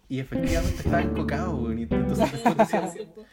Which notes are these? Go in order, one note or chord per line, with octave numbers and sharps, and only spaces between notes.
E3 C4
D#2 A2 D3
C#2 F#3 G3 B3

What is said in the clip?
Y efectivamente está encocado, weón. Y entonces después decíamos,